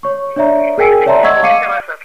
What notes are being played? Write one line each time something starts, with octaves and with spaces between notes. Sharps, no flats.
C#5 C#6
D4 C#5 D5 E5 A#5
G#4 A#4 G5 G#5 E6
C#5 D5 E5 A5 A#5 C6
D#5 F#5 C#6 E6 G#6
F5 D6 C7 C#7 D#7